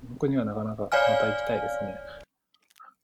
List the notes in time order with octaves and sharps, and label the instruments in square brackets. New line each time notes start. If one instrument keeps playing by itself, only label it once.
[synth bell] C#5 D5 F5 G#5 F6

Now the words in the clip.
僕にはなかなかまた行きたいですね。